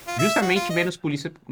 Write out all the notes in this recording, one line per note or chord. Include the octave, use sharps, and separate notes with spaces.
F4
E5
F#4
F4
D#5